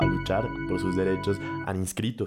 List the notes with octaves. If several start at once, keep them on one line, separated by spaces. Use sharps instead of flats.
G1 C#3 E4 B5 F#6 C#7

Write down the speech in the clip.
a luchar por sus derechos, han inscrito